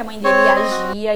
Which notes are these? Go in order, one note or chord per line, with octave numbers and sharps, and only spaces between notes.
C4 C#5
D#5
F#4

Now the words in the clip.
a mãe dele agia